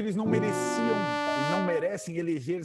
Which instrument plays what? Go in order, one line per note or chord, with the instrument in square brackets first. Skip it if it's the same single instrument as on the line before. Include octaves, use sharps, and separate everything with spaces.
[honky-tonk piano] B2 F3 [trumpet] D4
[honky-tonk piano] D#5